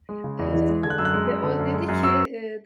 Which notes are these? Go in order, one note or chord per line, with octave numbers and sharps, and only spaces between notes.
G#3
C#3
E2
E3
G#3
D3 G#6
F#6
F#2 E6
F#6
G#3
F#2
D3
F#2
G#3
F#2
F#3 E6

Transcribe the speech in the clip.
E, ve o dedi ki e,